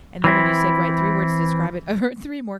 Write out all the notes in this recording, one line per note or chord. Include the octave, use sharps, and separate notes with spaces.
E3 C4 E4